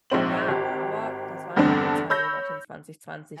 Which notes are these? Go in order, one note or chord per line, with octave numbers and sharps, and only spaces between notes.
A#1 G#2 C4 F#7
G#1 G4
E2 G2 D3 A3 C4 D4
C#5 B5 E6 G6 A#6